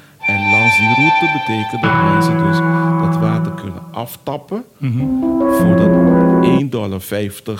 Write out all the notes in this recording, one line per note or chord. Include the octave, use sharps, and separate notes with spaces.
G5 A5 D7
E3 F#3
C4
E4
C#5
F3
G#3
C4
B4
F#4
G3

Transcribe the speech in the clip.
En langs die route betekent dat mensen dus dat water kunnen aftappen voor dat 1,50 dollar